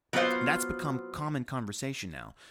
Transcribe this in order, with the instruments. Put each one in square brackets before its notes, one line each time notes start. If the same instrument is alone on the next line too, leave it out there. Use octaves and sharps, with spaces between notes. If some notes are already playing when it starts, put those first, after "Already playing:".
[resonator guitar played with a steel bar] F#3 B3 F4 G#4 C5 F5